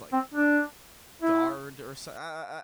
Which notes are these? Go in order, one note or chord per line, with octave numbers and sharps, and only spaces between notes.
C4
D4
E4